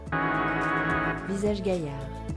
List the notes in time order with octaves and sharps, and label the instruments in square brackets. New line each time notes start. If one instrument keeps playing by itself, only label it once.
[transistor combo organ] D#3 E3 C#4 F#4 G#4